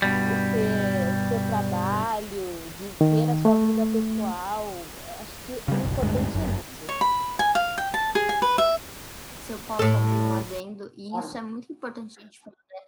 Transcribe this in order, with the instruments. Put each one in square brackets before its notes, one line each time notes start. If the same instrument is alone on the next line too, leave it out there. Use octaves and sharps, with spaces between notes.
[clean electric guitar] G2 B2 G3
[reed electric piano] D#3
A3
[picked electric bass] C#3 G3
F#1 B1
D1 D2 G2 G#3
G1 F#2
[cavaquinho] C#5
B5
G#5
F5
G5
A5
G#4
G#5
B4
E5
[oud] A2 A4